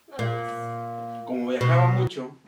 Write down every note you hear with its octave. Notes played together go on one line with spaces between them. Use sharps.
A#2
B2